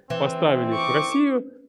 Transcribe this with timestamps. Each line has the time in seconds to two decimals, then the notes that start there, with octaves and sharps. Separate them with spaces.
0.10 E3 C4
0.73 C#6 D6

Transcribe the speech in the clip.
поставили их в Россию,